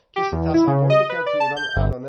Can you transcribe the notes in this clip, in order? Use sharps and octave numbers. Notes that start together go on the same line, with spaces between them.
G4
E2
E4
C#3
D#5
B4
D5
A5
G6
G1